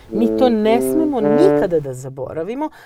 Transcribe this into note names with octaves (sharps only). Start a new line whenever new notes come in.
A2
C3
D3